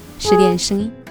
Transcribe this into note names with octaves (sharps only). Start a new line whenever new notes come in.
G#4